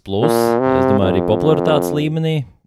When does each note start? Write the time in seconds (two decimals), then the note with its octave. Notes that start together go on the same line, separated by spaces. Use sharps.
0.21 A#2
0.60 C3
1.00 F2